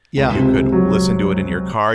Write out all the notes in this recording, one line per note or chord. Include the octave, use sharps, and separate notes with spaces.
C#2
C3
C3
F#3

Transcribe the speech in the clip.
Yeah. You could listen to it in your car.